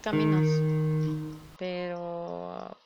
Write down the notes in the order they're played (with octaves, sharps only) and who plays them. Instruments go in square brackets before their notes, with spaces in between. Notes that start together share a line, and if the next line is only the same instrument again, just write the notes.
[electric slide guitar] D#3